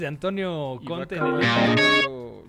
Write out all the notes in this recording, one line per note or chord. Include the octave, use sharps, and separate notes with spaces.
C4 F4 A#4
A#2
G3 C4 D#5
D4 G#4 D#5
C#5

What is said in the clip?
de Antonio y va a Conte en el acabar Inter, ¿no? costando,